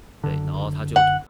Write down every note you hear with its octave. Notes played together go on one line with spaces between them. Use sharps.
F#1 D3
F#5